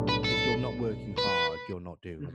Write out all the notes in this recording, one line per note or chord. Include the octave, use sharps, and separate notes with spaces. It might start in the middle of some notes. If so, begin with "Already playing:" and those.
Already playing: B1 A2 G3 D4
B4
A4
B4